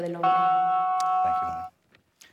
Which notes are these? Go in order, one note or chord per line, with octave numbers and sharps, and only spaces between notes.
F#5 C#6 E6